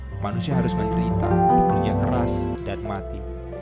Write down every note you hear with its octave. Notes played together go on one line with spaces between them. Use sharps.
G2
F3
F3 A4
F3
F3
G2
F4
F3 G4
F3 B3
G2 A3
G2
G2
G2